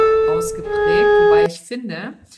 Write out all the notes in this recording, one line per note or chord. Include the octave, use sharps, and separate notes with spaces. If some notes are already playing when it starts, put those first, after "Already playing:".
Already playing: A4
G#4